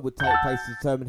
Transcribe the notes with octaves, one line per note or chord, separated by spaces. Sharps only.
F#5 A5 E6 G6 A6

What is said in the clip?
would take place to determine